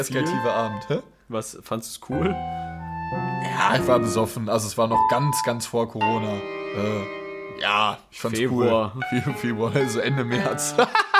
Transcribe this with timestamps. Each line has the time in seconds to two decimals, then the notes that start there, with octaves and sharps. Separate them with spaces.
0.13 C5 A5
2.12 E2 C5 F#5 G5
2.79 A5
3.12 C3 F3 F#3
3.78 E1 F#2 F4 D#5
4.91 A5 B5
6.01 E3 G3 D#4 G4 A5 C6
9.02 F#5
9.30 G#3
9.81 G#4
10.32 G3
10.44 D3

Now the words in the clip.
eskalative Abend. Hä? Was, fandest du es cool? Ja, ich war besoffen. Also es war noch ganz, ganz vor Corona. Äh, ja, ich fand's Februar. cool. Fe- Februar, also Ende März.